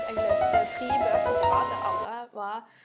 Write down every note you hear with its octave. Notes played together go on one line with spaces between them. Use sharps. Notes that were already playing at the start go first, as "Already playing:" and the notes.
Already playing: E5
E5
D#5
F#5
F5
G#5
E5
D#5
B4
E5
A#5
C6